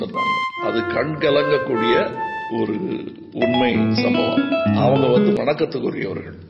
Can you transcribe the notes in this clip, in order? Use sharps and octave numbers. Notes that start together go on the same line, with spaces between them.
C6
F4
C5
A4
A5
E5
G#5
A2
B3
E4
C#4
E5
G#2
C#3
A4
G#3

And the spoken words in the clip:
சொன்னாங்க அது கண் கலங்கக்கூடிய ஒரு உண்மை சம்பவம். அவங்க வந்து வணக்கத்துக்குரியவர்கள்.